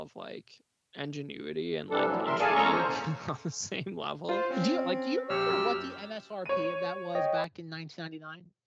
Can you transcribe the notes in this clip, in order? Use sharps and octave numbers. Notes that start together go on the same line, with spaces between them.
C3 E3 G3 D4 A4
A2 F3 F#3
D#2 A2 E3 A#4 E5 C6
G#4 A4 D5 F5 G#5 A5
G#3 A#3 C#4 A4 A#5 C#6
E2 C5
F4 C5
C4 C#4
A#1 G4 E6 F6 C#7
F#2
C#5 D#7
C#5 D#5 G5